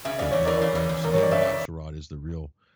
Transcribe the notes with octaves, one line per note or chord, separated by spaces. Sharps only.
C#3 E5
C#3 D5
E2 C#5
E3 A#4 D5
C#3
E2
E2
E2 A#4
C#5
E2 D5
C#3 C#5 E5